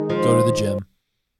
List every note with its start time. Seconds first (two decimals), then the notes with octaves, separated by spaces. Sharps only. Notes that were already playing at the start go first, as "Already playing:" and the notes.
Already playing: D#3 G#3 D#4
0.10 F3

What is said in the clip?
go to the gym